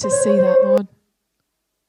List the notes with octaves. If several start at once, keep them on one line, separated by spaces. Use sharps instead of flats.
C5
C#5
C5
C#5
C5
C#5
C5